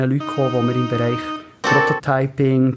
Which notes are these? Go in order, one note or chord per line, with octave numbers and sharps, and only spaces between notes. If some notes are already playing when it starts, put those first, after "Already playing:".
D#4
C4 D4 F#4 A4 A#4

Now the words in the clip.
Leuten gekommen, die wir im Bereich Prototyping,